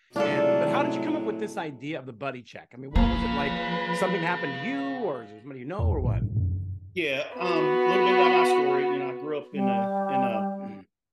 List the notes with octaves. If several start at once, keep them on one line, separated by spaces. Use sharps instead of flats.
A2 C3 F#3 G#3 D4 F4 A4
F3 A#3 G#4 B4 F5
E2
B1
A2
G2
F#2
B3 F#4
G3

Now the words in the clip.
and but how did you come up with this idea of the buddy check? I mean, what was it like? Something happened to you, or is there somebody you know, or what? Yeah, um, a little bit about my story. You know, I grew up in a in a